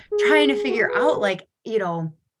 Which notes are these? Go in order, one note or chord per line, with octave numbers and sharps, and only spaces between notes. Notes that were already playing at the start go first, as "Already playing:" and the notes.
G#4
F#4
A4
G#4
B4